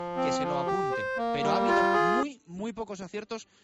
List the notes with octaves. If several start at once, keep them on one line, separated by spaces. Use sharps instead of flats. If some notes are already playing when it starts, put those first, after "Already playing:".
Already playing: F3
C4
F3
G4
C5
A#3
G3
F4
G#4